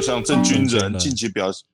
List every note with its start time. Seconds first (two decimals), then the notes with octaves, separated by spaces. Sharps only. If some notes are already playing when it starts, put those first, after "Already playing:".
Already playing: G4 A4
0.32 F#3 B3 D4